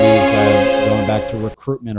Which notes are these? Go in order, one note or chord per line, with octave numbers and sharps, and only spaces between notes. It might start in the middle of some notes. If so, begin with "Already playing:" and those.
Already playing: C#4 F4 G#4 C#5
C5